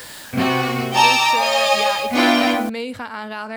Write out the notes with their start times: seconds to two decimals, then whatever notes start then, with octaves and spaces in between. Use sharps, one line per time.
0.33 C3 F#4
0.92 D#5 G5 A5 A#5 D6 E6
1.36 C#5 D#5 G#5 D#6
2.13 B3 D4 E4 F4 G5